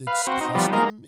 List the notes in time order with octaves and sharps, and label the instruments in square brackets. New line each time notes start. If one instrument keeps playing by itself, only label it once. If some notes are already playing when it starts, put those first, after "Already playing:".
[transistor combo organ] B4 F5
C4 F#4
D#4
F3 G3 B3
G#3 A#3 D#4 A#4